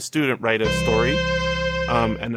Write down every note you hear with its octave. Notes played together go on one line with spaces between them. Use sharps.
C2 E3 C5